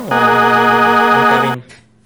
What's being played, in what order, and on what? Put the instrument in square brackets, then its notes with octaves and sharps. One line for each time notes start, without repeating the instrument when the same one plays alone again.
[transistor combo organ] A#3 G#4 D#5 F#5